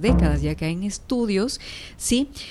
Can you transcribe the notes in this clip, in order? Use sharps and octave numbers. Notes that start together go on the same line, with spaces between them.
C2 F2 F3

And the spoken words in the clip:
décadas, ya que hay estudios, sí,